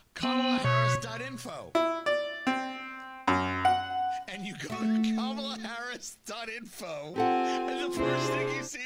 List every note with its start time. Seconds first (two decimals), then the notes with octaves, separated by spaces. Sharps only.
0.23 B3 C4
0.64 B2 C#5
1.75 E4
2.06 D5
2.47 C4
3.28 F#2
3.65 F#5
4.70 A3 F#4
7.16 C4 F4 G4 A4 F#5 G#5
7.97 C3 C4 D4 E4 G#4 C5